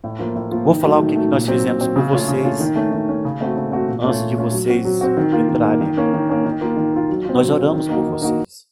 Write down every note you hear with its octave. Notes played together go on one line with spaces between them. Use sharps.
A2
F3 A#3 F4
A2
F3 A#3 F4
D#3
F#3 A3
D#3
F#3 A3
A#2
F#3 C4
A#2
F#3 C4
C#3
A3 C#4 F4
C#3
A3 C#4 F4
D#3
A3 C#4
D#3
A3 C#4
C#3
A3 C4 F#4
C#3
A3 C4 F#4
A#2
A3 C#4 F4
A#2
A3 C#4 F4
F#3
C4 F#4
F#3
C4 F#4
D#3
A#3 F4
D#3
A#3 F4
D#3
A#3 C#4
D#3
A#3 C#4
D#3
A#3 F4
D#3
A#3 F4
F#3
C4 F4
F#3
C4 F4
D#3
A#3 D#4 F#4
D#3
A#3 D#4 F#4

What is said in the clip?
Vou falar o que, que nós fizemos por vocês antes de vocês entrarem aqui. Nós oramos por vocês.